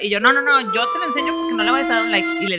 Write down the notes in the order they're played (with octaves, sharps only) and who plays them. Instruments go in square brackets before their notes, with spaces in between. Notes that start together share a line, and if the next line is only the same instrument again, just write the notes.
[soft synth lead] B4
A4
[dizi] E6
[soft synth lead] B4 [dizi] D6
[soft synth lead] E4 [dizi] C6
[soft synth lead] E4 [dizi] F5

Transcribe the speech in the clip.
y yo, no, no, no, yo te lo enseño porque no le voy a dar un like. Y le